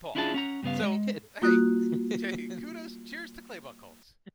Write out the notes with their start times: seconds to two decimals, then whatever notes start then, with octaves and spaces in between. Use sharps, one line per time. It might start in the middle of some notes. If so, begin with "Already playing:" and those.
0.15 C#4 D4 E4 F4 G#4 A5
0.34 C#4 F#5 A#5
0.63 G2 C#3 B3 F5
0.82 G#3
1.41 G3 A#3 F4 F#4 D#6 F#6